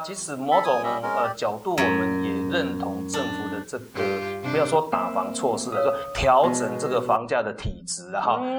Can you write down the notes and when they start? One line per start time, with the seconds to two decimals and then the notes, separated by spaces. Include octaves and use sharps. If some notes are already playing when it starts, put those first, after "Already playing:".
0.51 A4 B5
0.65 G#5 D#6
0.84 G3 C#4 D#5 E5
1.03 G#3 C#4 A#4
1.23 G4 D5
1.78 F#2
3.14 D4
3.93 G2 F4 G4
4.42 C3 D4 G4
4.93 A#3 C4 E5
5.72 C#5 F5 D#6 E6
6.44 B2 G#3 D#5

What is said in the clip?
其实某种呃角度，我们也认同政府的这个。不要说打房措施了，说调整这个房价的体质了哈。